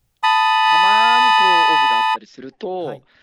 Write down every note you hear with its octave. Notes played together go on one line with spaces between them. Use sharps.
A5 B5 D#6